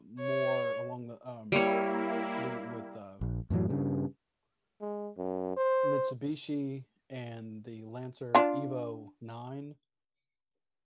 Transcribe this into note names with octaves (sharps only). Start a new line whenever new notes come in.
C#5
G3 A#3 E4 C#5
A#1
F#2 A2 E3 F#3
G2 C#3
G#3
F#2
C5
D4 F4